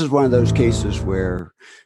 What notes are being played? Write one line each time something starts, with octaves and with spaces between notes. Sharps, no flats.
A1 D#2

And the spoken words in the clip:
is one of those cases where